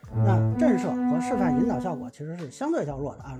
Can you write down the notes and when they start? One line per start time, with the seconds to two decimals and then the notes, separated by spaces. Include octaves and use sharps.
0.11 A2
0.55 B3